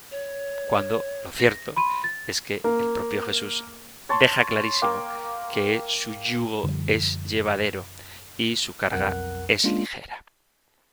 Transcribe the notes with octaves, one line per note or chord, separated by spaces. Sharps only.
C#5
A#6
B5 C6 D#7
A6
A#3
C#5 A5 C6
A#3 G5 D6
F#2 D3 F3 G3
B1 F2 A#4 F#5 F#6
G#3 A#3 C#4 D4 F4